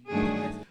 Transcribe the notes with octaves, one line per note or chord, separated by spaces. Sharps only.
G2 D#3 F#3 A3 D4 G#4